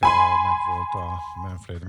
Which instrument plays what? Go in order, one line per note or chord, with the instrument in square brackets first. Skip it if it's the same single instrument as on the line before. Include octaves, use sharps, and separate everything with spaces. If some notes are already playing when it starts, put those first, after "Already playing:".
[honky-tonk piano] G#5 B5 C6